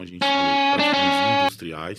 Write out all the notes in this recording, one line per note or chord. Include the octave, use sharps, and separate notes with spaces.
C#4
D4
C#4